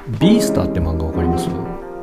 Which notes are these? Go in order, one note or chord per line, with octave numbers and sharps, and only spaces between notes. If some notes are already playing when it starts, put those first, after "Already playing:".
C3 E3 G#3 C#4
E2 C3 F3